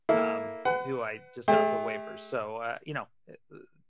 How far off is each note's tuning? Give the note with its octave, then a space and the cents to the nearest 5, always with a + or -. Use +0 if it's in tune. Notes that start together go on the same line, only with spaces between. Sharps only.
A#3 +0 E4 -10 A4 -10
B4 +40 F#5 +20
A3 -30 G4 +40